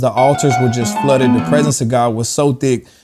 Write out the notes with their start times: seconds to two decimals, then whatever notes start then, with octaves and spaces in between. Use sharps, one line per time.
0.17 F#5
0.35 F5
0.50 F#5
0.81 G#3
0.96 A5
1.11 D#5
1.22 B3
1.38 E2
1.57 A3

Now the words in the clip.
The altars were just flooded. The presence of God was so thick